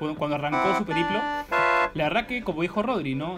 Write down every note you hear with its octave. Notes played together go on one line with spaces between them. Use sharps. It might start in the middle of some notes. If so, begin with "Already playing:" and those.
C4 E4 F#5 D6
D4 D5
F4 B4 C#5 E5 F5 A5